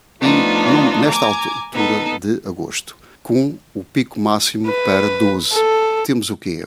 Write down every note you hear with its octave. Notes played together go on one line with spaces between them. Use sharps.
F3 A3 B3 D4 D#4 F4
G#5 A#5 D6
B3 D#4 A4
B4
A4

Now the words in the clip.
e nesta altura de agosto, com o pico máximo para 12, temos o quê?